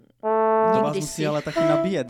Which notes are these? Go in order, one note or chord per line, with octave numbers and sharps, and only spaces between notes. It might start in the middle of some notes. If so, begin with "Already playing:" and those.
A3
E4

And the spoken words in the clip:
a to vás musí si... ale taky nabíjet,